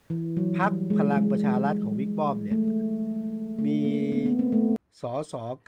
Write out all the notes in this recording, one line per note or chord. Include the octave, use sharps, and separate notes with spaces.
E3
F#3
G3
G#3
G#3
G#3
A3
A3
A#3
B3
B3
C4
A3